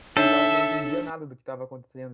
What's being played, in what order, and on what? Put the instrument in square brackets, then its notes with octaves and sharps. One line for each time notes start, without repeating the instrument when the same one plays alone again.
[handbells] D4 D#4 C#5 [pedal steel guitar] A4 [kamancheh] E5